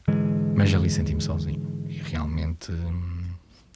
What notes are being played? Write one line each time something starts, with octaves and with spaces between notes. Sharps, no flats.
G#2 D3 E3 G#3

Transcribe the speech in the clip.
Mas ali senti-me sozinho. E realmente, hum,